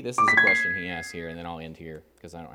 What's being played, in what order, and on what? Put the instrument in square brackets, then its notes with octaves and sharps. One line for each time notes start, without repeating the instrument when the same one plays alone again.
[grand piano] D6
B6
G#6
C7